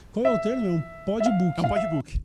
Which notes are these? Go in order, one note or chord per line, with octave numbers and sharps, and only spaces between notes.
E5
E5
F5
F5
E5